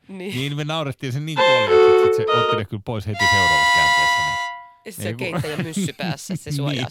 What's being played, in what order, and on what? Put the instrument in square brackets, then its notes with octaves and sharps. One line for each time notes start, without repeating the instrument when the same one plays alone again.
[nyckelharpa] C5 A5
F#4 A4
A#4 D#5
[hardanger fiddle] F5 B5